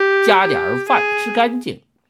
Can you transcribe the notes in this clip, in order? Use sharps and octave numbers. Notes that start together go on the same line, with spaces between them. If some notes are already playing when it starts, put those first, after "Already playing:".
Already playing: G4
G4
G#4